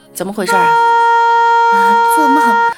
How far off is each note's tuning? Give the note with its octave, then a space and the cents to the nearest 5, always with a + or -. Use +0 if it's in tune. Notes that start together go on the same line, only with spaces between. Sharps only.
A#4 -5